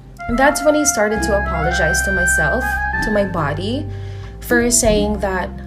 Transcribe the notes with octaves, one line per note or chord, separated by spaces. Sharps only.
F5
E5
F5
G#5
E5
F5
F#5
G5
G#5
G5
G#5
A5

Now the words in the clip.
And that's when I started to apologize to myself, to my body, for saying that